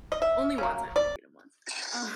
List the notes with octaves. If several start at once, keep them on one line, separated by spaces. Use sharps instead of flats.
D#5
E5
C#3 F#3 A#3
D5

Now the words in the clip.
only once. I only beat him once.